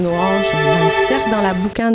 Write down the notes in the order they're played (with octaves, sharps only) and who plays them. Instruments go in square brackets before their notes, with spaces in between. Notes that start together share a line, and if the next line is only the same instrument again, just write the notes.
[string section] G4 A4 E5 A5